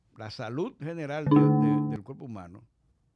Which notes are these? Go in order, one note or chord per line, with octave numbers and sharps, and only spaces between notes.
D3 A3 D4